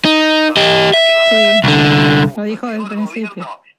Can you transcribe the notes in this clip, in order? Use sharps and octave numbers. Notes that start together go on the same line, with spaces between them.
D#4
G4 D#5
E5
C2 D3